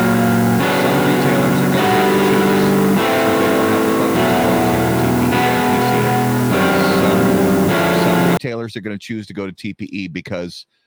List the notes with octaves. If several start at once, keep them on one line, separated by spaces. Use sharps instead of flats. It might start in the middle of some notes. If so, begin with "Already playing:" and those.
Already playing: A#2 F#3 A#3
C#3 F#3 B3 D4
D3 G3 B3 D#4 F#4
E3 A3 C4
E2 B2 F#3 A3
B2 G#3 B3
F#2 D#3 G3 C4
D3 F3 G#3 C#4 E4